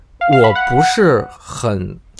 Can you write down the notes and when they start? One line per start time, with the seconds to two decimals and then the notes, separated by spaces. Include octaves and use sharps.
0.21 F5
0.33 F5
0.44 B5
0.55 F#5